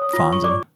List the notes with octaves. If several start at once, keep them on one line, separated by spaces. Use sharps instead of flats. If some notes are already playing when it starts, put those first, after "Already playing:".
Already playing: C#5 D#6
F4
C#6
D5 D6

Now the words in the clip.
Wahnsinn.